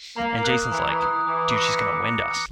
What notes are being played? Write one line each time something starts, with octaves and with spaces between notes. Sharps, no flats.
A#3 A#5
D#6 F#6
E3 A#5
D#6 F#6
E3 D6
F#6 A#6 C#7
D6
F#6 A#6 C#7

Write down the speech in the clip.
And Jason's like, "Dude, she's gonna wind us.